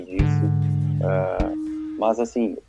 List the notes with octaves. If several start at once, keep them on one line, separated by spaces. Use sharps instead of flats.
G#2 D3
D#4